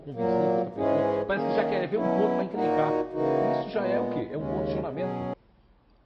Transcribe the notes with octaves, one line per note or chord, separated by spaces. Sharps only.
A#2 F#3 A#3
G#2 E3 G#3 C#4 G#4
D#3 A#3 C#4 G#4
B2 F#3 C#4 E4
A#2 A#3 D#4 F#4
C#3 E3 A#3 D#4 F#4
A#2 G#3 B3
D#2 C#3 G#3 C#4
B2 F#3 C#4 G#4